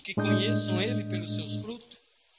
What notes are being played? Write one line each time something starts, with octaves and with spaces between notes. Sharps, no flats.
A2 G#3 D4 D#5 G6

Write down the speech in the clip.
que conheçam Ele pelos seus frutos,